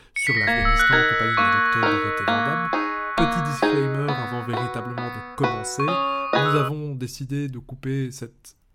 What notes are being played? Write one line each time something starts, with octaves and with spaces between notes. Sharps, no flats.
C#7
B6
A#6
A#3 G#6
E6
F#6
D#4 A#4 G#6
A#3 C#6
D#4 A#4
A#3
D#4 G#4
A#3 C#6
D#4 G#4
B3
F#4 B4
B3
F#4 B4
C#6
C#4 D#6
G#4 B4 D#5 F#6
E6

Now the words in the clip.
sur l'Afghanistan en compagnie de la docteure Dorothée Vandamme. Petit disclaimer avant véritablement de commencer, nous avons décidé de couper cet